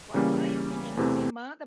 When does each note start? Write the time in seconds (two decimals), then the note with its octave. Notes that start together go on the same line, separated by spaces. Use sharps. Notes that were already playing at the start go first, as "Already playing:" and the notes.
0.14 C#3 E3 G3 A#3 C#4
0.97 E2 C3 E3 A3 C4